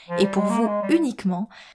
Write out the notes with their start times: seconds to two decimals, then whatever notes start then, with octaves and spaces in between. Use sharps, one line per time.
0.09 F3
0.22 G3
0.36 G#3
0.49 A#3
0.62 A#3
0.67 G#3
0.82 G3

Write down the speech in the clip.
et pour vous uniquement.